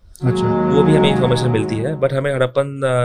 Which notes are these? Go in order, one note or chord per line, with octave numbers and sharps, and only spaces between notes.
D#2 F#3 G#3